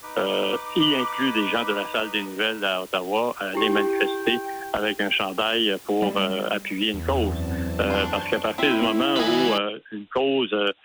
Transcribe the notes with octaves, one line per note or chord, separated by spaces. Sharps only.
D#4 B4 D6
E4 G4 G5
G3
E2
F#2 C4 A5
D4 C5 C#6
C4 E4 E5 B5
G#3 B4 D#5 E5 G#5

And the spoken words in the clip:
euh, y inclut des gens de la salle des nouvelles à Ottawa à aller manifester avec un chandail pour euh, appuyer une cause. Euh, parce qu'à partir du moment où euh, une cause